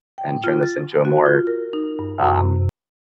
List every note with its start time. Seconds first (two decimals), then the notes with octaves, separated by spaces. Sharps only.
0.18 G5
0.44 F4
0.63 A6
1.05 F#4
1.26 F4
1.47 A#4
1.73 D#4
1.99 G2
2.23 F#2
2.38 C3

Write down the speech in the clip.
and turn this into a more um,